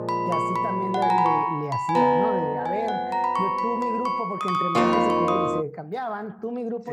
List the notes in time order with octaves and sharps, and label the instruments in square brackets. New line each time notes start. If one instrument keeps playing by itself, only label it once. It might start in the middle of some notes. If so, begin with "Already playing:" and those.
Already playing: [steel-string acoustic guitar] A#2 F3 G#3
[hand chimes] B5
C#6
B5
F#5
G#5
A#5
B5
C#6
B5
G#5
[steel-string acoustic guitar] F2 F3 B3 [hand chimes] A#5
[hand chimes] G#5
F#5
A#5
B5
C#6
B5
B5
C#6
D#6
C#6
D#6
[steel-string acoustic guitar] F2 D#3 A#3 F4 [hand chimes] C#6
[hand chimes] B5
C#6
D#6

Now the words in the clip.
que así también le, hacían, ¿no? De, a ver, yo tú mi grupo, porque entre maestros se, cambiaban, tú mi grupo,